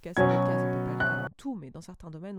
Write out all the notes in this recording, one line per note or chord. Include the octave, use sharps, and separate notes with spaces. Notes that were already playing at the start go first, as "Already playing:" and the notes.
B2 F#3 C#4 G#6
F#6